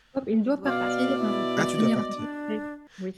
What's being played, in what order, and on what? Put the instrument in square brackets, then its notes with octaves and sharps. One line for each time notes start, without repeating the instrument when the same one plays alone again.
[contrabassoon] B2 [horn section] D5 [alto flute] F5
[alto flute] E4
D#5
D4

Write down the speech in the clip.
Hop, il doit doit partir. partir. hein, Ah, tu dois partir. Oui.